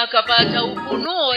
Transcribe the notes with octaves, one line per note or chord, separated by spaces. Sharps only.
F6 A6 B6 F7 F#7
E2 E3 F3 G#3 A3 D4
G3
A#5 D#6 G#6
A3 B3 C4 A#4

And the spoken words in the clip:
akapata ufunuo